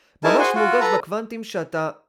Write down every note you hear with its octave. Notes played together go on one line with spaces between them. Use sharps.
D#4 E4 G#4 A#4 G#5 A5
F#4 G#4 C5
F4 F#4
A4 B4 A#5